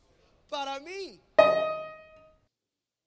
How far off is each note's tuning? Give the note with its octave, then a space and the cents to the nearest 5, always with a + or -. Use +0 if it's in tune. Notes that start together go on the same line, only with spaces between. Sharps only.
D#5 +10